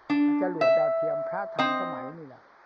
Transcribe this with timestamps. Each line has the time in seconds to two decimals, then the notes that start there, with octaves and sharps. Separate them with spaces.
0.10 D4
0.61 E5
1.59 C4 D#5